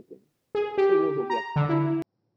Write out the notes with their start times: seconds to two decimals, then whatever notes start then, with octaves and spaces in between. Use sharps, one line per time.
0.55 G#4
0.78 G4
1.30 A#5
1.56 D3
1.69 E4